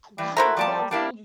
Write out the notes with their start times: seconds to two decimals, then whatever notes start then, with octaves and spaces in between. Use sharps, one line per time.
0.18 E3 G3
0.37 A3 E4 F#4 A#4 C5 A#5
0.57 F3 G3 D5 A5
0.91 G3 A#3 D4 E4